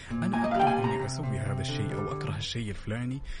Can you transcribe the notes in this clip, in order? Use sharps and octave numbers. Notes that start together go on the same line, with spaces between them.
A#2
A#3 G#5
D#5
F5
G3 G5
G#5
C3
A#5
C3
C3
C3
D3
G3
D3